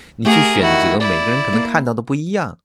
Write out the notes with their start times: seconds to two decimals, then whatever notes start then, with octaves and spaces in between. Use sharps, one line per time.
0.25 A3 G4 G#4 A#4 F#5
0.62 D#3 E4 F#4
1.00 E4 D5
1.53 A#3